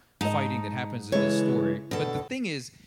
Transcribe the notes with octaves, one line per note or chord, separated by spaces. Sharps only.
G#2 D#4 D#5 A5
C#3 E3 G#3 E4 A4 C#5
B2 D3 A4